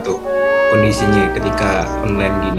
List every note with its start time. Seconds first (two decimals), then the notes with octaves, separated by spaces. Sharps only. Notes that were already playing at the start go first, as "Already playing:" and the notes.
0.26 C#5
0.98 G4
1.40 A3
1.84 G3
2.15 A3